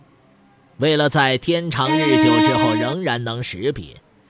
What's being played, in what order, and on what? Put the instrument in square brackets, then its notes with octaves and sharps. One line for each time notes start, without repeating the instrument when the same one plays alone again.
[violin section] D#4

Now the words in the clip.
为了在天长日久之后仍然能识别，